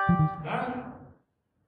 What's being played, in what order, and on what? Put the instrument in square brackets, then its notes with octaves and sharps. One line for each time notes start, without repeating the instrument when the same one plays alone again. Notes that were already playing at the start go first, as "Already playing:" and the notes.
Already playing: [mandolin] G4 D5 G5
[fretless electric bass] F3
D#3